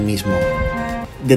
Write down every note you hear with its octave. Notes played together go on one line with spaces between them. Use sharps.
D#2 C5
A#3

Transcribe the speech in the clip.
mismo. De